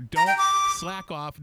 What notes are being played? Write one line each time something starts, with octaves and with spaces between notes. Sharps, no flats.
A#5
G5
D6